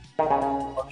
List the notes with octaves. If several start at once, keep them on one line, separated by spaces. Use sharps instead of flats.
D#3
C#3
C#3